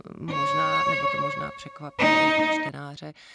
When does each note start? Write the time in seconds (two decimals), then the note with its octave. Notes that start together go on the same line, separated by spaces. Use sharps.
0.30 C#5
1.99 D#4